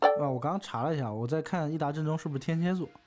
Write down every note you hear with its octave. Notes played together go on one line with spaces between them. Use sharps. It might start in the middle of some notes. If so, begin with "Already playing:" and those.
A4 D5 G5